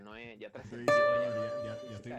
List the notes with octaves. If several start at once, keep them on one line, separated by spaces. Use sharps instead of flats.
D5